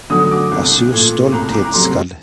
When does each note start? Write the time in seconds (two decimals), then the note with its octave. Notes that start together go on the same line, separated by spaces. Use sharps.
0.10 D3 F#3 A3 D#6
0.31 D6
0.51 C2
0.92 A#2 A3
1.32 C2 A#5
1.53 D6
1.65 A#5
1.73 C3 F#3 A3 C6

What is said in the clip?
Asurs stolthet skal